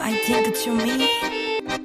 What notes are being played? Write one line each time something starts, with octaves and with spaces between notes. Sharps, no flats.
A4
A#4
A4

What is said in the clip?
I think to me.